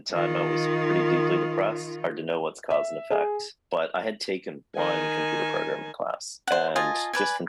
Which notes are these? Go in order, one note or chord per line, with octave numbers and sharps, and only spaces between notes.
D#3 F4
E5
G#4
D#3 G#5
C5 F#5
F4 D#5 G#5 A5
B4 D5 G#5